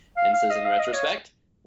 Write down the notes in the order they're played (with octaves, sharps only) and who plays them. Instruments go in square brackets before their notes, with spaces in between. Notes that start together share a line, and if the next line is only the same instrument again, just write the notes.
[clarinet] F5
F5
D#5
F5
D#5
C#5